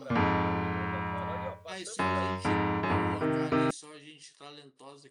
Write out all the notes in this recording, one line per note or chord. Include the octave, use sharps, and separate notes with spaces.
A#2
F2 G#2
F#2
F2 G#2
F#2
F2 G#2
C3 D#3
C3 D#3